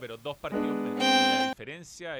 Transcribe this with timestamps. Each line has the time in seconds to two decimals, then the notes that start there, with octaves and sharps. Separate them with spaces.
0.52 G#3 B3 D4
0.97 C4 G5